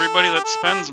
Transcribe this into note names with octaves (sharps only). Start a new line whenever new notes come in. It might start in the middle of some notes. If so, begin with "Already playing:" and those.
Already playing: A4
G4
A4
G4